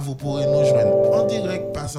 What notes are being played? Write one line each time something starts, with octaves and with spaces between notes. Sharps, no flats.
A2 C3 G3 C4 D5